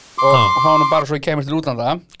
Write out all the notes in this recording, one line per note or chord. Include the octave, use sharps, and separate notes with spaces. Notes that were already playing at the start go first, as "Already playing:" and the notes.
C6 D6